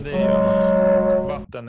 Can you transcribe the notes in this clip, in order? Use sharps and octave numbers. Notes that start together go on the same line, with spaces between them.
F#3 G#3